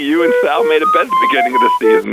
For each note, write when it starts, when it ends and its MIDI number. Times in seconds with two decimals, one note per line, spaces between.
0.18 0.41 71
0.56 0.76 70
0.82 1.01 87
1.10 1.32 84
1.36 1.47 77
1.53 1.77 83
1.82 1.98 69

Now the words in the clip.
You and Sal made a bet at the beginning of the season.